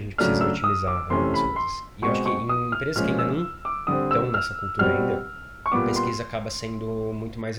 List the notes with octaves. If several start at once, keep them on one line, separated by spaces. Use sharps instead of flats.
C#3 F#3 A3 D4 F6
E6
D#6
D6
C3 E3 A3 C#4 C6
B5
C6
B2 G#3 C4 C#6
C#6
D#6
F6
A#2 F3 G#3 C#4 F6
E6
D6
D3 G3 C4 D#6
E6
F6
B2 G3 C4 F6
C#6
A#2 G3 B3 D6
C6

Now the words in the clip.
gente precisa otimizar uh, as coisas. E eu acho que em empresas que ainda não estão nessa cultura ainda, pesquisa acaba sendo muito mais